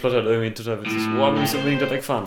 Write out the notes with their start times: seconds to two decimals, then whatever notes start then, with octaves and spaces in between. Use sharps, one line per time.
0.86 A2
1.37 A#4 G5
1.55 C5